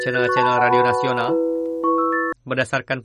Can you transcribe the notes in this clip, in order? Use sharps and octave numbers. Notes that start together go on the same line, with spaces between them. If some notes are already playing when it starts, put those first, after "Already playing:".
Already playing: F#4 B4 A6
F#4 B4 F#6
C#6
A5
B5
F#5
F#4 B4 B5
E4 B4
E4 B4 C#6
E6
A6